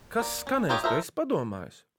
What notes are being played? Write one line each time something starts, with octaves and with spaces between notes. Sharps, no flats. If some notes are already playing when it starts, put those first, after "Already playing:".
A#3 D5
C#4
D#4 F4 G4 C#5 D#5
A4 A#4 C5 D#5 E5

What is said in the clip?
Kas skanēs? Tu esi padomājis?